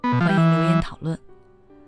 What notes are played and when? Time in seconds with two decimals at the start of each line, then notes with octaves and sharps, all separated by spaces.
0.04 B3
0.12 B2
0.21 F3
0.29 G3
0.37 E3